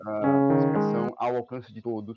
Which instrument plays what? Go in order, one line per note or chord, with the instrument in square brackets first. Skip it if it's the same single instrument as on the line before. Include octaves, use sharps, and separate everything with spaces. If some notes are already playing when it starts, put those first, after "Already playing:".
[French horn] C#3 [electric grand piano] C#4
[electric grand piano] D#3
G#3